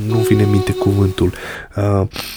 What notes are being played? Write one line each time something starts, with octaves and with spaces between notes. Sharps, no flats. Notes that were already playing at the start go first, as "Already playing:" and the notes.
F#4